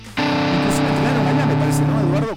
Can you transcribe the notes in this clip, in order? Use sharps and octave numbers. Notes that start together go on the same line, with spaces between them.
D3 C4 D4 A4